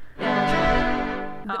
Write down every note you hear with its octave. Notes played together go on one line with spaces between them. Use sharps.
D3 G3 B3 D4
E4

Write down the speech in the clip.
Jeg var sånn Ja.